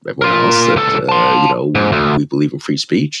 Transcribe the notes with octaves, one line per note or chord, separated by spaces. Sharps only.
F4 A#4
C#2 A4
A5 C6
G#2
D2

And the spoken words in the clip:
everyone else that uh, you know we, believe in free speech.